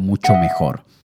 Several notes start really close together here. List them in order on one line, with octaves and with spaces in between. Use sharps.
F#5 E5 D#5